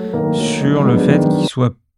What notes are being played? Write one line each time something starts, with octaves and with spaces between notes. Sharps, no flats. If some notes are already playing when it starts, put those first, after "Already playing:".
Already playing: F#3 A3
D#3 A#3
F#3 A3
D#3 G#3
G3
G#3 B3 D4
F#3
D#3 F#3
G#3